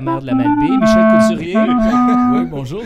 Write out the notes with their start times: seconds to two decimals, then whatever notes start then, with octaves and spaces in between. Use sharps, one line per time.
0.06 E4
0.30 C4
0.44 D4
0.55 D4
0.68 C4
0.81 A3
1.54 A3
1.66 B3
1.78 A3
1.91 B3